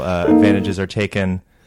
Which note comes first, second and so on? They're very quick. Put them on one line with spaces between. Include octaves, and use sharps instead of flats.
A4 D#4 A#3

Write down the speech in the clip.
uh, advantages are taken.